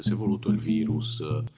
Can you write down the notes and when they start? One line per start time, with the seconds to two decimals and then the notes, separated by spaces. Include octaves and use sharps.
0.06 A#2 G#3
0.26 G#3
0.47 A#2 G#3
0.68 A3
0.89 A#2
1.30 A#2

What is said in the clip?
e si è evoluto il virus